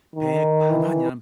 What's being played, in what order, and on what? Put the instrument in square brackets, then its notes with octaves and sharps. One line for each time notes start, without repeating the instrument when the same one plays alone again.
[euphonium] D#3
E3